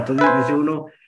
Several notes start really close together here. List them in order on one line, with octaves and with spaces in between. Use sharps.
E5 B4 G#5 C5